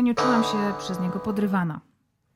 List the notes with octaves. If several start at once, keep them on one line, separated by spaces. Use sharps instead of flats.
A2 D3 E3 A3 B3 D#4